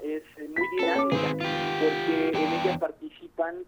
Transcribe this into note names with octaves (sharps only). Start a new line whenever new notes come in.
B5 B6
C#4 A4 B4
C#4 D6
G#1 C4 G#4 B4
F4 G4
E2 D4 G5